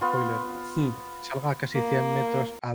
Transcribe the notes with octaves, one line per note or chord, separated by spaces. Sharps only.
B3 F4
A#3